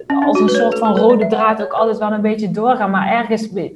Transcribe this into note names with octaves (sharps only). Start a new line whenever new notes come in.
C#4
D4
F#4
B4
C#5
B4
A4
A4
B4
D5
E5
F#5
E5
D5
C#5
B4